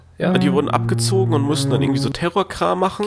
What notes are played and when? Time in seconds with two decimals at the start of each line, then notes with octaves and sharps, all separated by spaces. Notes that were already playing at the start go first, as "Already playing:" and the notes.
0.22 F#3
0.61 A#2
1.48 C#3